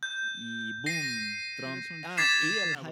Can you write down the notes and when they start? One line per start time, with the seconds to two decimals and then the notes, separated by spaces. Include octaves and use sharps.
0.03 G6
0.86 A#6 C7 D#7
2.17 D6 G#6 A6 B6 C7 E7